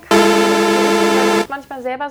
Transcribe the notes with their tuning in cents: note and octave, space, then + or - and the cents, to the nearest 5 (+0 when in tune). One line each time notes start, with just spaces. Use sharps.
G#3 -25 F4 -40 A4 +0